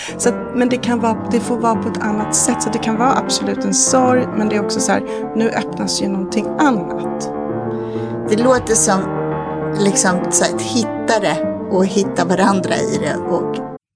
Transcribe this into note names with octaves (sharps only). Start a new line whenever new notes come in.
F1
G3
A#3
A#3
C3
G2
G2
A1
G2
D3
F3
G2
F3
D#2
D#2
D#2
D#2
D3
D3
F2
G3
C4
C4
C4
C4
A#1
A2
A#1
A#1
A3
A3
C4
C4
A3
D3
C4
D3
F2
C4
F3
F3
D2
D2
D3
F3
D2
D2
D3
D2
A#2
A3
A3
A#2
F1
D#3
D#2
D#2
D#3
G3
D#2
D#3
D#2
D#3
D#3
D#2
C4
D2
F3
F3
A2
A2
D4
A3
D#4
D#4
G2
A3
C2
A#3
C3
C3
D#4
A#2
A3
A3
G2
F3
D3
A3
C4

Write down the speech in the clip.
Så att, men det, kan vara, det får vara på ett annat sätt. Så det kan vara absolut en sorg, men det är också så här, nu öppnas ju någonting annat. Det låter som liksom så här, ett hittare och hitta varandra i det och